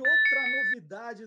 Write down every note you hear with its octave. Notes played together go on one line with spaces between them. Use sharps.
A6
C#7
C#7